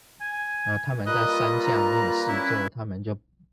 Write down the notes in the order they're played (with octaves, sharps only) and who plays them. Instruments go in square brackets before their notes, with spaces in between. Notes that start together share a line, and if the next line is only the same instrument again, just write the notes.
[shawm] G#5
[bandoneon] G3 B4 F#6 [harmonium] A#3 [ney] F4 [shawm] D#5
[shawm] A#5
[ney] C#4 [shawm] E4